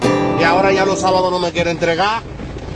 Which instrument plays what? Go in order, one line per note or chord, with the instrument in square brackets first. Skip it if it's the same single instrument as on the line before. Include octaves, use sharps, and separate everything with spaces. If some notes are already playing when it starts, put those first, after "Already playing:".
[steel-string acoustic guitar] F2 G#2 C3 E3 D4 G4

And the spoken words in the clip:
Y ahora ya los sábados no me quiere entregar.